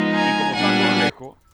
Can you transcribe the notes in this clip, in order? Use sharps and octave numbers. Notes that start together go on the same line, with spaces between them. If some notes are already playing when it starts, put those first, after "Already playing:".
Already playing: F3 G#3 B3 D#4
G#5 A#5
A#2 G3 B3 D4 F#5 G#5